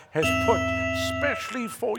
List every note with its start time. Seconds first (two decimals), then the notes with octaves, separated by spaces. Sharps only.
0.22 E2 G#2 C4 E5 E6 E7 F7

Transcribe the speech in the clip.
has put specially for